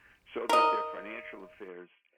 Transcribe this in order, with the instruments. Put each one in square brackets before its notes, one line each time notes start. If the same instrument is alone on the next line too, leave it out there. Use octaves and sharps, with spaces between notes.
[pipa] A#4 D#5